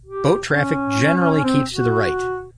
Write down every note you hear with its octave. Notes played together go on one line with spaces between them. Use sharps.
G4
C#4
C4
F#4